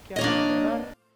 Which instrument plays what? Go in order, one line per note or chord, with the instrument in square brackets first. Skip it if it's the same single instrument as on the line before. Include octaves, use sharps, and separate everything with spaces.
[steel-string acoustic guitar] D#5
C#5
A#3
D4